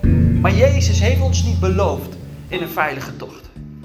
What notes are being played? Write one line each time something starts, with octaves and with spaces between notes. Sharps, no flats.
F2 A#2 C#3 E3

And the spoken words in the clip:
Maar Jezus heeft ons niet beloofd in een veilige tocht.